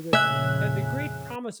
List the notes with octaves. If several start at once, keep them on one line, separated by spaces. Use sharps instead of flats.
F2 A#2 C#3 E5 G#5 F#6